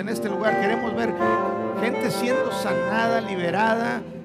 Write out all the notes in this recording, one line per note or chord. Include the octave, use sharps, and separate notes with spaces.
A#2
F3
A#2 G4
F3
A#2
F3
A2 F4
G3
A2
G3
A2 A4
G3
A2 C5
G3
C3 C5
G3
C3
G3
C3
G3
C3